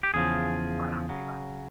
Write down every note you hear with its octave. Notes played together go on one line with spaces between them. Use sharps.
G4
E2 C#3 F3 G#4
C#3 F#3